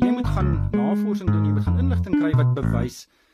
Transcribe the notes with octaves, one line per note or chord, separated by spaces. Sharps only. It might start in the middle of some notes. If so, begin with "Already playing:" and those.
B3
G1
C#2
G1
G#3
G#2
F2
D4
B2
A1